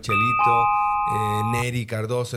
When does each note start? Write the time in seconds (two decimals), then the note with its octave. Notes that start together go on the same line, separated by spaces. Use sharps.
0.09 D#6 D7 E7
0.39 G#5 C6 D#7